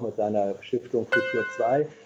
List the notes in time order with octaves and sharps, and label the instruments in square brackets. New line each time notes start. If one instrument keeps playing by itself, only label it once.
[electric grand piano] C5 F#6 C7